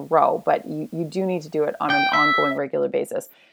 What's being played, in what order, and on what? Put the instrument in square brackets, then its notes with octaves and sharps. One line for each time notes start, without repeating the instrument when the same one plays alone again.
[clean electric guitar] G5
E5